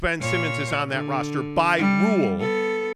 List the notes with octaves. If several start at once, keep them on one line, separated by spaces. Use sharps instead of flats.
A#2 C#5
D3
G3
B3 A4